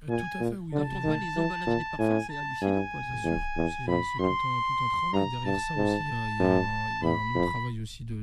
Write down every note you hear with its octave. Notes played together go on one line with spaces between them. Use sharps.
A#2 G#5
A#2
D3 A5
D#3
E3
A#2
A2 G#5
A5
G2 G#5
E2
E2
F2 B5
F#2 C6
G2 A#5
G2 A5
G#2
F#2
E2 B5
F2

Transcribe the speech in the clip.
Euh, tout à fait, oui. Quand on voit les emballages des parfums, c'est hallucinant, quoi. Bien sûr, c'est tout un tout un travail. Derrière ça aussi, il y a, y, a y a, un long travail aussi de,